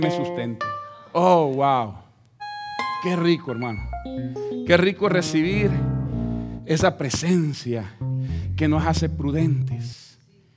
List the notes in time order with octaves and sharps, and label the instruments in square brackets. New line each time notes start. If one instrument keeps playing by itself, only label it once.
[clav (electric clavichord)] F3
D5
[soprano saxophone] G#5
[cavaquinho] C6
[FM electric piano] F6
C#7
B1
F5
C4
B2
G#4
B3
F#2
[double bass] D#3
C2 D3
A#1
[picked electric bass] C3
E2
F#1
E2 D#3 F3
C3
A#2